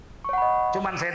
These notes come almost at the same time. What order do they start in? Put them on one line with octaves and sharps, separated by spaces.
C#6 C#5 F#5 B5 D#5